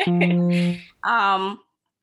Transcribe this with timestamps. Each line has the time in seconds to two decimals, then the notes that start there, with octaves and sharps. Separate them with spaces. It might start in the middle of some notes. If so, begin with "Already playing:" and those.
0.07 F3